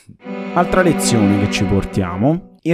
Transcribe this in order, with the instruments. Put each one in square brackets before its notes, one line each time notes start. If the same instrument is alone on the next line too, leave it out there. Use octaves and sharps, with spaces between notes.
[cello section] F#3 G3 B3